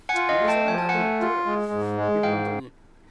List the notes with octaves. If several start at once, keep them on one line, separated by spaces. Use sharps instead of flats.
F#5 G#5
F4
D#5 F5
A3
G5 A5
F3 G#5
A5
A3 F#5 G#5
F4
G#3
G#2
G#3
G#2 F5 G5